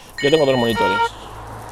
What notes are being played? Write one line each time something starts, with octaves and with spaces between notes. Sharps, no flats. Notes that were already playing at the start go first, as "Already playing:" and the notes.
A#6 C#7 F#7
A#4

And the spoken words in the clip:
Yo tengo dos monitores.